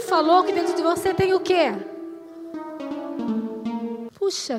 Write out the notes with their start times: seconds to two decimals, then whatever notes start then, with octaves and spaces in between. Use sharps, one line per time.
0.08 F#4
0.16 F4
0.25 E4
0.32 D#4
0.40 G#4
0.47 G4
0.54 F#4
0.62 F4
0.68 E4
1.07 E4
2.54 D#4
2.80 C#4
2.91 D4
3.19 A#3
3.28 A3
3.65 A#3